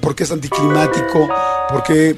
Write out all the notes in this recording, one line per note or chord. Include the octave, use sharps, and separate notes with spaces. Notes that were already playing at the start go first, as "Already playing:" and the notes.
F#4 G4 D#5 F5 B5 C#6
B4 C5 F#6 B6
E4 F5 B5 A#6
C#5 D5 F#5 A#5 D#6